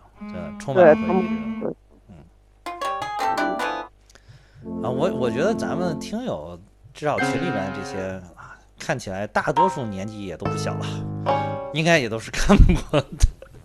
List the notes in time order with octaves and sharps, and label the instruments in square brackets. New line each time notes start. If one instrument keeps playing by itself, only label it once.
[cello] G#3
A3 A#3
[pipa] F4
G3 C#5
G#4
A3 C4 G4 A4
D4 E4 G4 D5
D3 E3 F3 B3
[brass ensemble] F2 A3
[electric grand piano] C#3 C4 F#5 G6 C7
[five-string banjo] C4 [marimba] A#5 C6
[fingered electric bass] G#2 D#3 [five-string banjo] A4
[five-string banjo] G3 C#4 C#5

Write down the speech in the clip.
真的充满回忆，这个，嗯嗯，啊，我我觉得咱们听友至少群里边的这些啊，看起来大多数年纪也都不小了，应该也都是看过的。